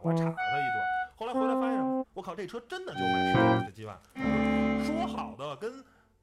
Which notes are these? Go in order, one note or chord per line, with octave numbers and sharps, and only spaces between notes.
E3
F#5
C4
F#2 G5
A#2 A#3 E4 C5
D2 C4